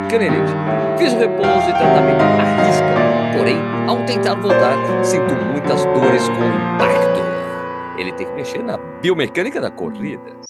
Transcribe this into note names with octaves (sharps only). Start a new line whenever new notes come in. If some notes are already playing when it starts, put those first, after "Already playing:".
Already playing: G2
D#3 G3
A2
F#3
E2 F5 G5
G5
C3 D#3 F#3 E5 F#5
G#2 D#5 F5
D#3 F#3 D#5 F5
A#2 D5 E5
G3
A#2
G3
A#2 C5 D5
F#3
F2
D3 F#3
A#2 A#4 C5
F3
F2 B4 C#5